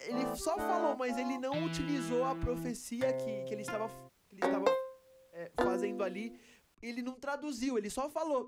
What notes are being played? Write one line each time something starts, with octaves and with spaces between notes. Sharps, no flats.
E3 A3 B3 C4 D5
G4
A3 D4 E4 D#5 F#5
C#4 F4
E3
C3
F4
F#3 G3 C#4
C5
B3 F4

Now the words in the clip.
Ele só falou, mas ele não utilizou a profecia que, que ele estava, que ele estava é, fazendo ali. Ele não traduziu, ele só falou.